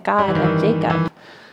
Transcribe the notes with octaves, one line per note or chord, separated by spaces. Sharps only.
G3
E3
D#3
E3
E3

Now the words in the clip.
God of Jacob.